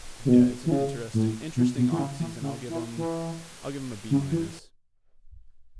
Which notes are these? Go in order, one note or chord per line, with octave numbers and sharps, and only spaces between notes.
C#3
B2
E3
C#3
A2
B2
B2
E3
C#3
E3
C#3
E3
E3
C#3
E3